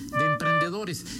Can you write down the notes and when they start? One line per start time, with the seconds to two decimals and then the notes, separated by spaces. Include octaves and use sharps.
0.14 D5
0.43 D5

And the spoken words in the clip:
de emprendedores.